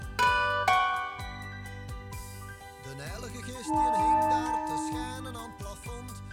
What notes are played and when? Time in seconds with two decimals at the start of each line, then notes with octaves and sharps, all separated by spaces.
0.19 B4 D5
0.68 F#5 G5 C#6
3.65 D#4 A5